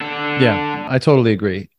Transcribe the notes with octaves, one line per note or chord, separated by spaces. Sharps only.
D4 A4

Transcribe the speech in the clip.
Yeah, I totally agree.